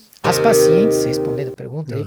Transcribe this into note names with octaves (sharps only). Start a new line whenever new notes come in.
D#2 C3 D#3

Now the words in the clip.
as pacientes, respondendo a pergunta aí, Uhum.